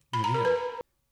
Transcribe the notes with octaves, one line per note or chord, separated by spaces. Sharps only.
B5
A#5
A#4
B4